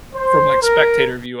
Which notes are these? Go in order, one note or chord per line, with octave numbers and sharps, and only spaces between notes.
C5
A#4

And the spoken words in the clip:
from like spectator view.